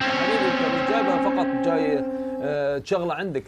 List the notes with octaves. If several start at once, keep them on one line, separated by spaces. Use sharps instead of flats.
C4 C#4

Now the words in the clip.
حبيبي أنت مش جايبه فقط جاي آه، شغله عندك.